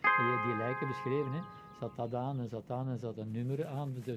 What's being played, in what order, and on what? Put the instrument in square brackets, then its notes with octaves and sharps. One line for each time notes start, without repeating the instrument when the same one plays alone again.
[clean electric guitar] G#4 C5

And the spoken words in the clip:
die, die lijken beschreven. Hè. Zat dat aan en zat aan en zat een nummer aan,